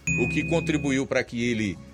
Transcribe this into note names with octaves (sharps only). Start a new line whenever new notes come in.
D2 C3 E3 D#7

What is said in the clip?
o que contribuiu para que ele